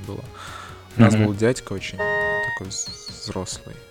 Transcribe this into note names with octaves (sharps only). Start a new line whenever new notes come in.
G#3 A#5